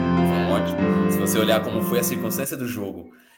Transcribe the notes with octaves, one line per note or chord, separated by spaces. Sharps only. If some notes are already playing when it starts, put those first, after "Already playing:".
Already playing: F2 C3 F3
F4
D4
G2 D3 F3
G2 F3